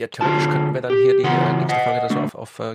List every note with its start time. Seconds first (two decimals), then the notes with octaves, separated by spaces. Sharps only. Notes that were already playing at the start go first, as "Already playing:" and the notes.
0.21 D2 F3 F4 A5
0.90 G4
1.24 C#3 E3 F4 F#5 C6
1.69 D#5 F#5
2.10 D3 A3